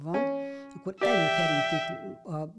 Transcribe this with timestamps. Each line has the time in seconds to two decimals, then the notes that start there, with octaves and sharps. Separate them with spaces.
0.14 C#4
1.01 G4 D5 E5 G5